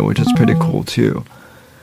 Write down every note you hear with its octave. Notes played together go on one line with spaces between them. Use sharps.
D#3
B3
E3
A#3
E3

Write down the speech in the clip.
which is pretty cool too.